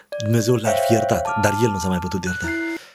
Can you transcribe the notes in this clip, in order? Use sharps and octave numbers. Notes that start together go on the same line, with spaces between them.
D5
C5 C#5 E5 F5 G5
A5 D6 F6
F#6
E4 C7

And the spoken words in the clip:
Dumnezeu l-ar fi iertat, dar el nu s-a mai putut ierta.